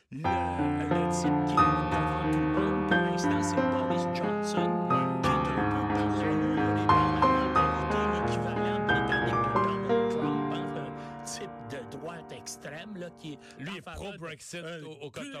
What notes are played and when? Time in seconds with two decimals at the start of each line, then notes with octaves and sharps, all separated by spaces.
0.24 F2 G5
0.59 D3
0.91 F3
1.24 D3
1.57 D#2 D#6
1.92 D#2
2.24 D#3
2.57 G3
2.91 F3 G6
3.24 G2
3.57 C4
3.90 F3
4.23 G#3
4.57 F3
4.90 C3 D#6
5.24 D2 D6
5.57 G#2
5.90 G#2
6.23 D#3
6.57 G#2
6.89 D#2 C6
7.22 C4 C6
7.56 D#2 D#6
7.90 G#3
8.22 A#2
8.56 G#3
8.89 C2 G6
9.12 G#6
9.22 A#2
9.33 D6
9.55 G3 C6
9.89 A#3
10.22 D3